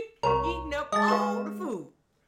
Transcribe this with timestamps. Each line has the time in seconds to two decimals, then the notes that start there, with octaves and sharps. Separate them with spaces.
0.23 C2 A#4 C#5 A#5 C#6
0.92 G#3 D#5 A5
1.08 G4 B4 F5 E7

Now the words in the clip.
Eating up all the food.